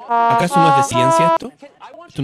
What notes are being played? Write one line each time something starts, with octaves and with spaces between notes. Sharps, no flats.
A#3
C#4
E4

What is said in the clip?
¿Acaso no es de ciencia esto?